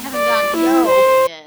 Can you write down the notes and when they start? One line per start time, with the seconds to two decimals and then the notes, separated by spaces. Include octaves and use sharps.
0.16 D5
0.57 E4
0.88 C5